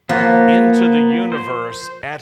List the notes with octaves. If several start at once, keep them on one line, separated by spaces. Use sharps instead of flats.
F3 A#3 B3
C5